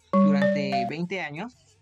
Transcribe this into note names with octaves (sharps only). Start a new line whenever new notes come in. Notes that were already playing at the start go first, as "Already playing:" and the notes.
G3
D5
F5